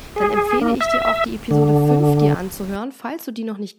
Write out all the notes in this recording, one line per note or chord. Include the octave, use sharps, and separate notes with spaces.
G#4
A#3
E5
D3